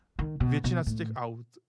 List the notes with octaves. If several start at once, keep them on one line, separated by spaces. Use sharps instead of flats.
D#3
B2
B2
A2